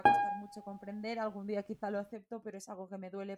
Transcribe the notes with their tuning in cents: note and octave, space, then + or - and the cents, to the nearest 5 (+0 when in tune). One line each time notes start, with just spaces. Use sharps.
G#5 -35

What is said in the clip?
a costar mucho comprender, algún día quizá lo acepto, pero es algo que me duele